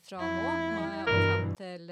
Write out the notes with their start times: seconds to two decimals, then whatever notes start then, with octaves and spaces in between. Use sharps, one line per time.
0.18 F2 E4
1.07 G2 B2 E3 A#4